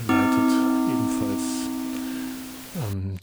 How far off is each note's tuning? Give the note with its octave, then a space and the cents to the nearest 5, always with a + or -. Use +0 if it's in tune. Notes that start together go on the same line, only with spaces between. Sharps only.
C4 -15 D#4 +40 D6 +0